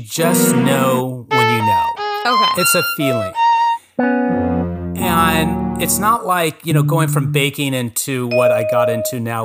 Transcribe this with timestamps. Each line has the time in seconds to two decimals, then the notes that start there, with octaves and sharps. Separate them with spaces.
0.17 E3 F#3 A#3 B3 A#4
1.31 A4
1.63 A#5
1.98 G#4
2.30 C6
2.59 F6
3.01 E5
3.36 A#5
3.99 B3 C#4
4.30 F2 F3
5.00 D#2 A#2 F#3
6.71 D3
8.31 D#5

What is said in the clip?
just know when you know. Okay. It's a feeling. And it's not like, you know, going from baking into what I got into now,